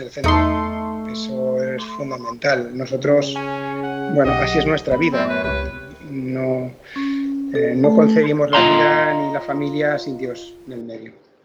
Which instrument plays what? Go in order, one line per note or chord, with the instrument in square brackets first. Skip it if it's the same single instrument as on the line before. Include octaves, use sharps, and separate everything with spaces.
[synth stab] E2 D#4 C6 [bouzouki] A3 A5
[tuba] C#3
[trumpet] C#4 [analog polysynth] G#5
[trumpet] F#5
[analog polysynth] B1 G4 F#5 [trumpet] D#5
[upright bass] B3 [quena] B5
[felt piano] F#2 A2 [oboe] C4 [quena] D5
[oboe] B4 [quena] C#5
[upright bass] C#2 [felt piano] G4 [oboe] B4
[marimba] C#4
A4
A3
[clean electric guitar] F4 D#5 A#5 C6